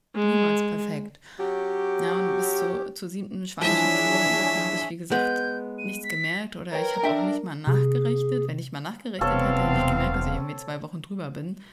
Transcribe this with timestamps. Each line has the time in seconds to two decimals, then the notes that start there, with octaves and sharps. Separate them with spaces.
0.15 G#3
1.40 F#3 C#4 G4
3.61 E3 F3 D4 G#4 C#5 E5
5.11 G#3 B3 G6
5.78 D#7
6.04 B6
6.73 A#4 B4 C#5 G5
7.03 D4 A4 E5 G5
7.67 C3 G#4
9.21 E1 C3 B3 C4 A4 C#5 F5